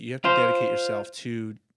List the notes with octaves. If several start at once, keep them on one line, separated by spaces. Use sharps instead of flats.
F4 C5